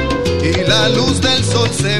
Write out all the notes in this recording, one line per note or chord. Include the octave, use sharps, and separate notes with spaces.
F1 B4
F1
F1
E3 C#5
C3 C5
B4
E3 A#4
C2
E2
E2
B4
B2 A#4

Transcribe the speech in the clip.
y la luz del sol se